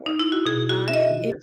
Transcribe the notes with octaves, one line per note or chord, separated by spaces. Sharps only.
D#4
E4
F#4
B2 G#4
F#4
E5
D#5